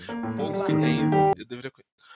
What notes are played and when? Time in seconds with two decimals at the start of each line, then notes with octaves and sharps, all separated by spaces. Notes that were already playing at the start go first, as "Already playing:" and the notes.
0.09 A#3
0.23 A2
0.38 G3
0.53 G3
0.68 D#3
0.83 A#3
0.97 D#3
1.12 G3 G4